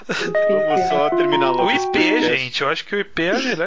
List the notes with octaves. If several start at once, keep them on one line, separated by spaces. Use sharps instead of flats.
G#4
D#5
F#5
E5
F4
A#5
G5
F#4
D#4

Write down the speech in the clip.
Vamos só terminar logo O IP, gente, eu acho que o IP é a melhor